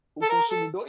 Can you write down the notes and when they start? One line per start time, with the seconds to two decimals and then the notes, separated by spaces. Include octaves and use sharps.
0.22 A4
0.30 A#4
0.50 A4